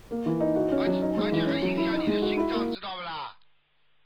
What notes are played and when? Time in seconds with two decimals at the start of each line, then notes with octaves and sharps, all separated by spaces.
0.11 A#3
0.26 E3
0.40 D#4
0.56 F#4
0.71 C#4
0.87 F#3
1.02 D#4
1.17 G#3
1.32 E3
1.46 C#4
1.62 F#3
1.77 E4
1.92 D#4
2.07 G#3
2.22 F#4
2.37 E4
2.53 A#3